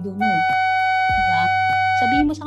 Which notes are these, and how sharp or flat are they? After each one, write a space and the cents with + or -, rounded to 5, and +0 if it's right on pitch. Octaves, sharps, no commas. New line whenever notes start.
F#5 +25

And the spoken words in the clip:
don't know. Diba? Sabihin mo sa